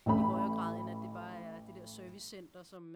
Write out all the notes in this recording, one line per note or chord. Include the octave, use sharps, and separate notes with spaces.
A1 A3 B5